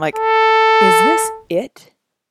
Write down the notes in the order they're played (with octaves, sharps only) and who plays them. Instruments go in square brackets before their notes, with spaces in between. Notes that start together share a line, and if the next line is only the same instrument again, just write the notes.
[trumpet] A4